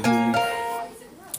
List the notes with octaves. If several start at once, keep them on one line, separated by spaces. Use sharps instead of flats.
A#3 G#5
A#4 F5